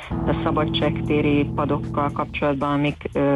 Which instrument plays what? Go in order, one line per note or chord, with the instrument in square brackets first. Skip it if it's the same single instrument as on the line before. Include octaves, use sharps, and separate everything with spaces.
[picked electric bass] B1 E2 A2